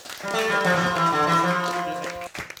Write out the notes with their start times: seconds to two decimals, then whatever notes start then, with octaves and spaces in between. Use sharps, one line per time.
0.23 G3
0.34 A3
0.50 G3
0.65 F3
0.75 E3
0.81 F3
0.96 E3
1.12 D3
1.27 E3
1.43 F3